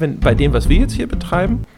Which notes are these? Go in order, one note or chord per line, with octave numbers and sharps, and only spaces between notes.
G#1
A#1
D1
A2
C#4
F3
D3
A1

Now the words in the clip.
wenn bei dem, was wir jetzt hier betreiben,